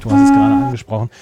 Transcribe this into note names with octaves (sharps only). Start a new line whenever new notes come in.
C#4